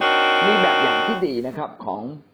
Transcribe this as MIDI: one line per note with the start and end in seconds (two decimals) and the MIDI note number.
0.01 1.17 60
0.01 1.17 62
0.01 1.17 63
0.01 1.17 66
0.01 1.17 70
0.01 1.17 73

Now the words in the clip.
มีแบบอย่างที่ดีนะครับของ